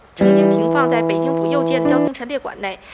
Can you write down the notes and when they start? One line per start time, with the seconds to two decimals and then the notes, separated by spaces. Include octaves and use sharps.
0.20 E3 G3
1.85 D4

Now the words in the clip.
曾经停放在北京府右街的交通陈列馆内。